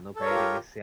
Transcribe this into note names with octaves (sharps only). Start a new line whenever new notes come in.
F4 G4 A4 A#4 C#5